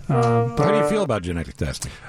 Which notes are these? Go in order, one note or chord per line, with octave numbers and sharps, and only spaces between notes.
A#3
D3